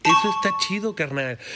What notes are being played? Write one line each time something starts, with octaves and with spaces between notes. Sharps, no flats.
A5 C#6